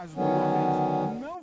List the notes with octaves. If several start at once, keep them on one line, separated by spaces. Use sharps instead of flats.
D3 D#3 F#3 B3 C#4